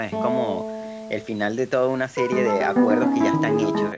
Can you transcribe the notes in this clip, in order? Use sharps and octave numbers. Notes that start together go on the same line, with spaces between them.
A3
B4
G#3
A4
G4
B3
D#4
C#4
E4
D#3
G#4
E4
G#3